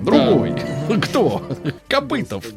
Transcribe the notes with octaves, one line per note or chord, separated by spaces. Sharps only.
F#2 D3 F3 D5 E5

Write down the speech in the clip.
другой. Кто? Копытов.